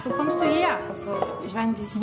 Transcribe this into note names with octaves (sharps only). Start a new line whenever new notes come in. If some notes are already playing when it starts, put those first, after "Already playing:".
F4 C#5
F4 D#5
F5
G#4 D#5
C#5
F4
F4
G#4 C#5 C#6
C#5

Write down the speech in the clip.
Wo kommst du her? Also, ich war in diesem.